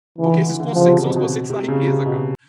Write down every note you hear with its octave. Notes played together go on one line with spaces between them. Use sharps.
C#3 E3
D3
E3
D3
C#3 F3
C3
B2
B2
C3
C#3
C3
B2